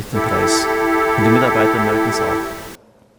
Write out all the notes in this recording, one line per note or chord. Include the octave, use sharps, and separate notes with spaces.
E4 G4 A4